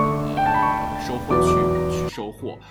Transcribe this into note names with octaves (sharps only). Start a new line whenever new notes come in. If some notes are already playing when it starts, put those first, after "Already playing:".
Already playing: D3 A3 D4 C#6
G5
A5
B5
C#6
E2 B2 F#3 B3 D6
D6